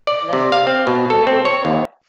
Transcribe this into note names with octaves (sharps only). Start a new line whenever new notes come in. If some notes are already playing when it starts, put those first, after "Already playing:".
D5
C3
F5
C4
B2
A4
C4
C#5
D#2